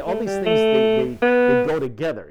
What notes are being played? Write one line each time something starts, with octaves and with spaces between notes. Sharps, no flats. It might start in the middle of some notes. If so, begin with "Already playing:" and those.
A3
G3
A3
B3